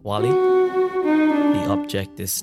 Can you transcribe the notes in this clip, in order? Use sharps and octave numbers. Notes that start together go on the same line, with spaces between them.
F#4
D#4
D4